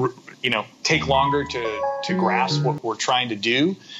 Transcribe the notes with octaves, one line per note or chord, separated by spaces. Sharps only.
D#2
B5
C#5
G#5
F#3
A#4
D3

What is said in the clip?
you know take longer to to grasp what we're trying to do.